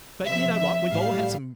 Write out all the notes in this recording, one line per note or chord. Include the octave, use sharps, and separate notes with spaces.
C3 F3 E5
E5
A2 G3 F5